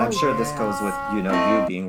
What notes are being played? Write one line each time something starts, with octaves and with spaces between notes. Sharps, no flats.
C5
C#4
A3 C4 E4 D#5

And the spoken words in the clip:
oh, I'm sure yes. this goes with, you know, you being